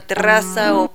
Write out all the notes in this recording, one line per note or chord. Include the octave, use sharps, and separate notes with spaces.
F#3 G#4
A#3
D#4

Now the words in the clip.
terraza o